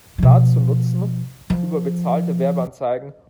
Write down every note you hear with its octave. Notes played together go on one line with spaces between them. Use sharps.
B2 F3
F3